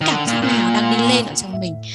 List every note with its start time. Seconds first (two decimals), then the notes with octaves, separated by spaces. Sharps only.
0.01 D#3
0.12 D3
0.27 A#2
0.42 A#2